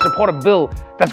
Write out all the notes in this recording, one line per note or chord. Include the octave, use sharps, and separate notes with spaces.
E6